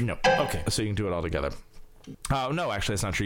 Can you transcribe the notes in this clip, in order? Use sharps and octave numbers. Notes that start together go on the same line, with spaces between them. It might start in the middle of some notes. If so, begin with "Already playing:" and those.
C5 G5 G#5 B5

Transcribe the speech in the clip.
No. Okay. So you can do it all together. Uh, no, actually, that's not true.